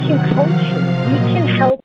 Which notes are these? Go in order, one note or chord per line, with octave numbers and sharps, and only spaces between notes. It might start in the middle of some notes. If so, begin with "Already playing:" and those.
Already playing: C3 D#3 F#3 F#5
C3 F3 F5
A#2 F#3 D#5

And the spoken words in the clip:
can coach you. We can help